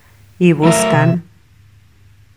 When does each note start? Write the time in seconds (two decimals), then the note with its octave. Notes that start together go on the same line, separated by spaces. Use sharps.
0.63 F#3 A3 A#4 E5
0.94 C3